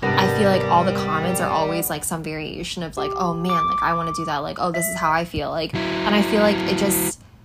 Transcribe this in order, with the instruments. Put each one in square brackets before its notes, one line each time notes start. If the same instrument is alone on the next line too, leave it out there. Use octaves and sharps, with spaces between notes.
[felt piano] G#2 C3 [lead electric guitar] G3 [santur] B3 D4 [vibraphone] A#4
[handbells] G4
D6
E5
[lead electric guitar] F#3 E4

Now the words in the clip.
i feel like all the comments are always like some variation of like oh man like i want to do that like oh this is how i feel like and i feel like it just